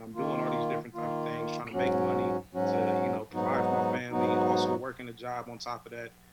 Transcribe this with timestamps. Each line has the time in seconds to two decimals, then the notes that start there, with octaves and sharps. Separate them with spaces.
0.15 D#3 A#3 F4
0.94 D#3 A#3 F4
1.73 G#2 F#3 C#4 F#4
2.53 G#2 F#3 C#4 F#4
3.32 G#2 F#3 B3 D#4 F#4
4.11 G#2 F#3 B3 D#4 F#4